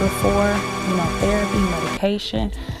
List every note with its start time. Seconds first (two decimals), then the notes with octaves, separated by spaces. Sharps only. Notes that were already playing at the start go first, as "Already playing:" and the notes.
Already playing: E2 B2 G3 C#6 D6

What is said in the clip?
before, you know, therapy, medication.